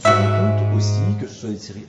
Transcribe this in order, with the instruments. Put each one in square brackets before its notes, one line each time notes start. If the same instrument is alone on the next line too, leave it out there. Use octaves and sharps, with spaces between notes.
[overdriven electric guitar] G#2 [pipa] F#4 E5